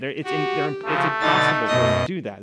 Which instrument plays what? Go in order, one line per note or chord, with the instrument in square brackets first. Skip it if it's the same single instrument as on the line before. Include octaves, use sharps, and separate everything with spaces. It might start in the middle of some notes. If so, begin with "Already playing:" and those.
[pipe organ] F#4 [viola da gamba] G4
[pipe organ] C#3 F3 [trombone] A3
[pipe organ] B2 D3 A6 [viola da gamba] D#4
[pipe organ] F#2 [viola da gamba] B2 D#5